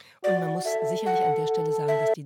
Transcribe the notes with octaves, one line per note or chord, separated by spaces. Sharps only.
F#4 D5
A4 E5
F#5
E5